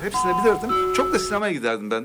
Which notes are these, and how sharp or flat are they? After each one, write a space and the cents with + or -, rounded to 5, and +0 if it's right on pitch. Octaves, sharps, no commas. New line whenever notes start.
F#5 +0 C6 -45
F#4 +0 E6 +0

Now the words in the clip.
Hepsini bilirdim. Çok da sinemaya giderdim ben.